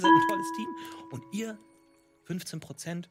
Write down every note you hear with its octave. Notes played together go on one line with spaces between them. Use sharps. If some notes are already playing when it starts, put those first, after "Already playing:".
E4 B5 G#6 G7